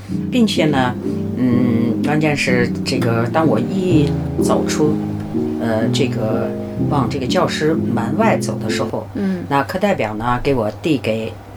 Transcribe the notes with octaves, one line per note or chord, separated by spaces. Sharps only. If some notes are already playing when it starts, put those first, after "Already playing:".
F#2 D#3 G#3
G2 E3 G#3 C4 F4
G2 E3 A3 D4 G4
G#2 D#3 G3 C4
G#3 B3 D4
F#2 D#3 G3
A#2 F3 G#3 C4 E4
D#3 G3 A#3 D4
E2 C#3 E3
F3 G#3 C4 D#4 G4
G#2 D#3 G#3
A#3 D#4 F#4
B2 G#3 B3
G#3 C4 F4 A#4 D#5
E2 C3 E3 G3 C4
F#3 A3 D4
G#2 E3 G#3 C4 F4
B2 G#3 C4 F4
A3 C4 F4 A4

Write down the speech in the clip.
并且呢，嗯，关键是这个，当我一走出，呃，这个往这个教室门外走的时候，嗯那课代表呢给我递给，